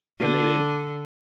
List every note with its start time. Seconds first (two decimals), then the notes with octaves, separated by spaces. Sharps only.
0.20 D3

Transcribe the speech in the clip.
related